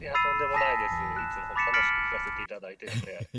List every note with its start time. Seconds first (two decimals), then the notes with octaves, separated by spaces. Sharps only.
0.14 B5 E6 A6 C7 D#7
0.53 G#5 A5 D#6 A#6 B6
1.16 F#6 E7
1.56 B5 D6 A6 B6 C#7 E7
1.74 F6 A6 B6 C#7 D7 F#7